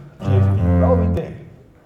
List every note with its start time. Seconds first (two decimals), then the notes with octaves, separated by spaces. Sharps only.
0.22 G2
0.61 F2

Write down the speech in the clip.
GFB? Well, we're there.